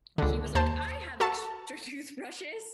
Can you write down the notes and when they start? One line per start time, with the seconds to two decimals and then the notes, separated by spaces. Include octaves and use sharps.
0.18 C#2 D3
0.55 D#2 C5 A5
1.20 F#4 A4 A5